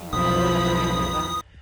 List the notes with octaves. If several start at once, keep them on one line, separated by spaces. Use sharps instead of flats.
B1 F2 E3 F3 B5 D#6